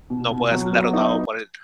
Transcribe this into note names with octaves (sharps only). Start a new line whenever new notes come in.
B2
B2
F#3
B3
D#4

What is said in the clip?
no puede ser derrotado por el,